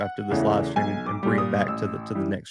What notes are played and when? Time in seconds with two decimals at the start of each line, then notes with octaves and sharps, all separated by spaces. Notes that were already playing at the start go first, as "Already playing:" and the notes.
Already playing: F#5
0.30 E2 C#3 E3 A3
0.76 B1 G#5
1.06 D6
1.23 A#2 G3
1.38 D#6
1.68 A1 E6
2.15 E3 G3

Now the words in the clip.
after this live stream and, and, bring it back to the to the next